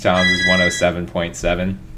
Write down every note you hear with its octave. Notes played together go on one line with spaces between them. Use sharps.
G#6 B6